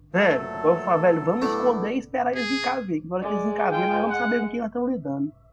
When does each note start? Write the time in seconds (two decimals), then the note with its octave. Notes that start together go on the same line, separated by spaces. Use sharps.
0.14 A#2 F#3 A3 A4
1.42 A3 B3 D4 E4
2.35 G#4
3.22 G#3 D5
3.70 F4 G5
4.10 F#5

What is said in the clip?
É, agora eu falo, velho, vamos esconder e esperar eles encaver. Na hora que eles encaverem, nós vamos saber com quem nós estamos lidando.